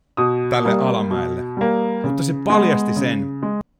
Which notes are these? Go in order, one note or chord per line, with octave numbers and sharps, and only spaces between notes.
B2 D#6
G3 A#3
B2
G3 A#3
C#3
G#3 B3
C#3
G#3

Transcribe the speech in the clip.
tälle alamäelle, mutta se paljasti sen,